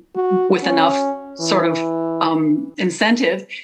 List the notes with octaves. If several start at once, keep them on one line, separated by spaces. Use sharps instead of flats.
F#4
C#4
E3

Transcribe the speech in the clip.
with enough sort of um, incentive,